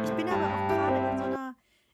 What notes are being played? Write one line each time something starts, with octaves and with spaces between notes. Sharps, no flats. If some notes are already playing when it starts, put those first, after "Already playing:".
Already playing: A2 A3 C5
A2
G2 G4
G2
E4 G4
C4 G4
G3